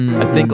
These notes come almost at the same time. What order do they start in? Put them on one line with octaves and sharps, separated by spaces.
E3 D#3 C#4 F4 G4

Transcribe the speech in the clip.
I think mm-hmm.